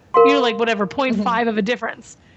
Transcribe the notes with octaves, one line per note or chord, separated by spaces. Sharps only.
A#4 F5 C6